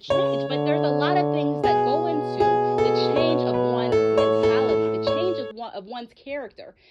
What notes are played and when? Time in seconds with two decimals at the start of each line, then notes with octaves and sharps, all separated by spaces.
0.10 C#3 C#5
0.49 D3
1.63 B2 G#4
2.40 G#4
2.78 A4
3.15 B2 C#5
3.54 B4
3.92 A2 A4
4.18 C#5
4.43 A4
4.69 A4
5.07 C#5